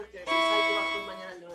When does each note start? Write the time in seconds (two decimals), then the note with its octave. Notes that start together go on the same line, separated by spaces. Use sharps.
0.27 E4 C#6